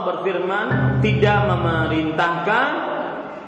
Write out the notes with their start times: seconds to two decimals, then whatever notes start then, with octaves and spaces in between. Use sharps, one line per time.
0.70 E1 C3 D4 A#4 F#6 A6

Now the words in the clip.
berfirman tidak memerintahkan